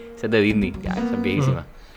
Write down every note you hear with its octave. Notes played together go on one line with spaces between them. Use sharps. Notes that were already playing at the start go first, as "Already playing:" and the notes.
Already playing: A#3
G#3
B3
F#3
F#3
A#3 B3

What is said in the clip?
esa es de Disney, ya, esa es viejísima.